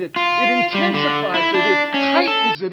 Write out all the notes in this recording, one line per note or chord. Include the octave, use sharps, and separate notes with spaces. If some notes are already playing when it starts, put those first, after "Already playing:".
F4
G3
D3
E4
D4
C#4
A4